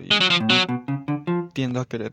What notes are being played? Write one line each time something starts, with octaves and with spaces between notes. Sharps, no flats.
G#3
F#3
F3
A2
B2 F#3
B2
C#3
D3
F3